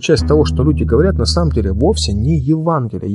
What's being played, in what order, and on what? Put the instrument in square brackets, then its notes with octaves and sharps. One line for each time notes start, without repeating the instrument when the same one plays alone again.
[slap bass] D#2 D#3 F#3 B3